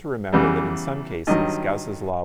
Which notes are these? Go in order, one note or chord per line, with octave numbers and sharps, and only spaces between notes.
E2 C#3 E3 G3
G2 D#3 F#3 D#5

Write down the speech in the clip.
to remember that in some cases, Gauss's law